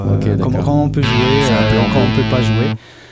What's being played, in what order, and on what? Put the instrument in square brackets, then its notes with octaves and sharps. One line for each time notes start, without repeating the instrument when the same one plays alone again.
[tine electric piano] G#1
[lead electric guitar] A2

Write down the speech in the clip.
euh, Ok, d'accord. comment, quand on peut jouer, euh, quand on peut pas jouer.